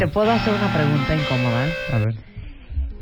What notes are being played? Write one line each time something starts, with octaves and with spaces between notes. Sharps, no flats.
A#2 G3
C4
C5 D5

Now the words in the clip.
¿Te puedo hacer una pregunta incómoda? A ver.